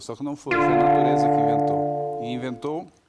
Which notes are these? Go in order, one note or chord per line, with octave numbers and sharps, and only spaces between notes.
D3 F4